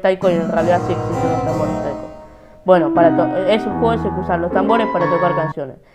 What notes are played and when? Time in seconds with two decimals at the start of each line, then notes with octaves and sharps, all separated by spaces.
0.22 F#3 G#3 A3 B3
0.57 A#1 G#2 B2 D3 D#3 F3
1.12 C#3 B3 C4
1.48 F#3 A3 D#4
2.74 E4
2.95 C3 D#4 F#5 F#6
3.71 E2
4.50 A#3 C#4 G4 A4 C5
4.67 C5 B5
4.99 D3 A#5 C#6 G#6 A6